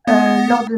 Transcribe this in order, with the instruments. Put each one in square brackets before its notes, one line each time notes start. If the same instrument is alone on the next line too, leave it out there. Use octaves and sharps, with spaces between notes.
[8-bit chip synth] B3